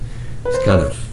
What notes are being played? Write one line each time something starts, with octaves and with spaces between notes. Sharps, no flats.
B4
C5
C#5